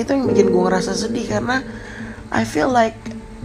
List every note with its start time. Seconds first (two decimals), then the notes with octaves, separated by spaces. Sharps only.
0.24 G#3 B3 G4 A#4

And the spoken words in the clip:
itu yang bikin gue ngerasa sedih karena I feel like